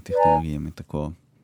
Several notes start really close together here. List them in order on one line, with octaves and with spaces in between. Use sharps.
B4 D5 A#5 G#5